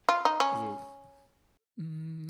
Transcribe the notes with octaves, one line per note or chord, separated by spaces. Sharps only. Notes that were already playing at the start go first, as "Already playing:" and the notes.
F4
D#4
C#4